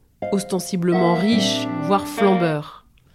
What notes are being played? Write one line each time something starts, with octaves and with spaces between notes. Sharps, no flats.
C5 D#5 F5
A#3 E4 E5 F#5
A#2 G3 C4 D4
A#3 F5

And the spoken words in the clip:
ostensiblement riche, voire flambeur.